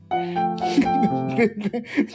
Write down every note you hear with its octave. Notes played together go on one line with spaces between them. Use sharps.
F3 F#5
A3 G5
F3 F#5
A3 G5
C3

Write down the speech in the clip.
全然、